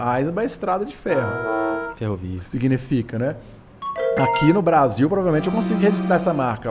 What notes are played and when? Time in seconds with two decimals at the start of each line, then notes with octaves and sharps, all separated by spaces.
1.08 B2 E4 A#4
1.43 A2
3.82 C#6
3.96 A#4 C5 E5
4.17 A#5 C7
4.34 F6 C7 F7
5.26 F#3 E4 F4 G4 D#5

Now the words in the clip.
A Eisenbahn é estrada de ferro Ferrovia. significa, né? Aqui no Brasil, provavelmente eu consigo registrar essa marca.